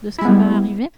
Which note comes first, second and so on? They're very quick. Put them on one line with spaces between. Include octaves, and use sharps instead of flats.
E4 G#3 B3 G3